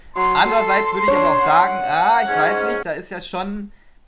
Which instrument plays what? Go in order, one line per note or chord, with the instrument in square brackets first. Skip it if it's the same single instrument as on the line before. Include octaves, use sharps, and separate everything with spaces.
[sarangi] F#3 [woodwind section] C6
[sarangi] A4
[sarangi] D4 [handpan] C#5
[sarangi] F#5
[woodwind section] G#2 C#4